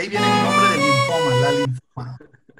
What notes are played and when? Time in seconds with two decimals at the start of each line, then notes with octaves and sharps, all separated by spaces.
0.15 A#2 G3 B3 G#4 G#5
0.48 D5 D6
0.79 C#5 C#6
1.11 B4 B5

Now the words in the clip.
ahí viene mi nombre de linfoma, la linfoma.